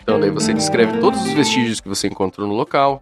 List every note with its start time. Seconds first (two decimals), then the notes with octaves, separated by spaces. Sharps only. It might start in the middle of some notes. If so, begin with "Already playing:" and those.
0.09 G2 D#3 A#3
0.40 G2 D#3 A3
0.56 G3
0.73 A2 F#3
0.83 A3
0.93 A#3
1.03 A2 C4
1.14 C4
1.25 G4
1.35 A2 A4
1.46 A4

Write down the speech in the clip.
Então daí você descreve todos os vestígios que você encontrou no local.